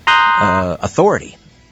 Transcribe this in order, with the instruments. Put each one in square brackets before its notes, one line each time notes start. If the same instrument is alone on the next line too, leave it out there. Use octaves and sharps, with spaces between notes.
[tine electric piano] A#5 C6 D#6 F#6 G6